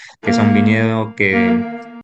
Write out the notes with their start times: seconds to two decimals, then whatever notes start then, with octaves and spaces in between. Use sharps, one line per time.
0.24 A#3
1.33 A#3